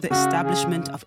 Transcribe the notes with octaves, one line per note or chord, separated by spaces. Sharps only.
C#3 F#4
G#4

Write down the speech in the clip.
the establishment of